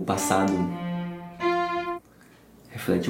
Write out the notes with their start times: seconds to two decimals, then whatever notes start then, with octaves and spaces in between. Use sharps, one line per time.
0.13 D4
0.68 F3
1.40 F4